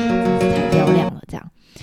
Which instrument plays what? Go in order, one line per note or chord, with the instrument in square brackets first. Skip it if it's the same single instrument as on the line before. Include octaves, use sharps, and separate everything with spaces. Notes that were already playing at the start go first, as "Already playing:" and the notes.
Already playing: [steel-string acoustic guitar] A#3
F#3
F#3
F#3
C#3
F#3
F#3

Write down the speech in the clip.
真是太漂亮了这样。